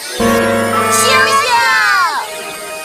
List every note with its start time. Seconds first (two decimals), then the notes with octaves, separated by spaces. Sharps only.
0.20 G#2 A#3 E4 F4 C5 C#5
0.73 A3 D6 E6